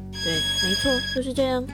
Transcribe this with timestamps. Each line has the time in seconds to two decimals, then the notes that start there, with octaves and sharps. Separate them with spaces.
0.18 G#6